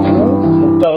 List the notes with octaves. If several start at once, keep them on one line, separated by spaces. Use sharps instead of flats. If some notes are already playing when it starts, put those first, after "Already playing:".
Already playing: G2 E3 G3
B3
E3